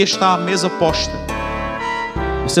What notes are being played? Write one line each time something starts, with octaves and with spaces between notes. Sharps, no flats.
A3
G4 B4
D1 D#5
A3 C4 E4 C#5
A#4 B5
C2 A2 E3 F4 G4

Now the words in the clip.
está a mesa posta. Você